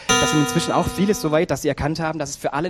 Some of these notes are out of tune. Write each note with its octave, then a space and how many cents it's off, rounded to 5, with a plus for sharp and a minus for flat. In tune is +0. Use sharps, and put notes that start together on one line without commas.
B3 +20 A#4 +0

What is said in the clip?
Da sind inzwischen auch viele so weit, dass sie erkannt haben, dass es für alle